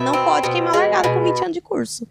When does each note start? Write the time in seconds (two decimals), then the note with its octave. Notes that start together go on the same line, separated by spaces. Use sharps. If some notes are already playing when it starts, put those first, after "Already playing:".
Already playing: B2 E5
0.13 C4
0.43 B2
0.74 G#3
1.04 B2